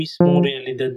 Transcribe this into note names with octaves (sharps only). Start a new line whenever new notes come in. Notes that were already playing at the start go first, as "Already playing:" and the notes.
F3